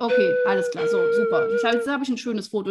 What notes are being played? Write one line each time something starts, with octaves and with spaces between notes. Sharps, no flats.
B4
A#4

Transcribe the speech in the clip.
Okay, alles klar. So, super. Ich hab, jetzt habe ich ein schönes Foto.